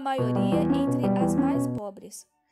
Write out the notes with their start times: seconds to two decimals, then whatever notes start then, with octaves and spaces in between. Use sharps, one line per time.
0.18 B2
0.36 G3
0.52 E2
0.70 C#4
0.87 B2
1.03 G3
1.21 E2
1.38 C#4
1.54 B2